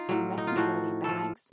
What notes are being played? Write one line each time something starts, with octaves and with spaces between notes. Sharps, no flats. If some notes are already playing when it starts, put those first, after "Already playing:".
Already playing: D#4 F4
A2 F#3
D#4
F4
A2 F3 F#4
A2 F3 A4